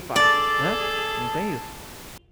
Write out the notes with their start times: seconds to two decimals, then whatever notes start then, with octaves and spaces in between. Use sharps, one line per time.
0.16 G#4 A4 D5